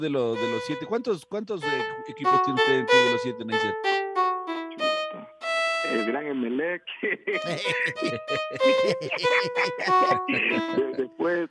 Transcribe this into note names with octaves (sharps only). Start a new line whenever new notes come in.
B4
A4
F#4
A4
B4
A4
G4
F#4
E4
D#5
E5
D#5
B4
D#5
D#5
C5
B4
B4
F#4
E4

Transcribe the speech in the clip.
de, lo, de los siete. ¿Cuántos, cuántos eh, equipos tiene usted en el club de los siete, Neisser? Chuta el gran Emelec. después,